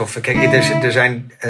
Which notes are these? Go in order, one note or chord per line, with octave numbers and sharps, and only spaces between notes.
D3 A3 C#4 E4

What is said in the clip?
Of, kijk, er, er zijn,